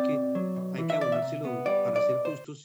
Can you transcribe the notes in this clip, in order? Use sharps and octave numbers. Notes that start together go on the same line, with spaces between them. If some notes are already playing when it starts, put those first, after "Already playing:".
Already playing: C4 D5
B2
F#3
B2
E3
E5
D2 D5
E5
C3
B3
G3 D5
B1
D5
B2
C5